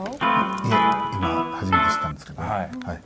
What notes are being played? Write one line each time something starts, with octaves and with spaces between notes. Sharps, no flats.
F3 A3 C4 F4 B4
A3 E4 G#4 B4
E3 B3 E4
F3 A3 D4 A4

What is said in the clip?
いえ今初めて知ったんですけど、はい。